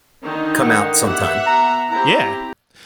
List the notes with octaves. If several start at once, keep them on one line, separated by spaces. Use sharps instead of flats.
D3 D#3 D#4
F#5
B3 G4 E5 F#5
A#5
C4 E4 G4 A#5